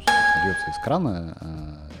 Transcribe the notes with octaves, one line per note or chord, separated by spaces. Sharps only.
G#5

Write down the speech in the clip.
собственно, льется из крана,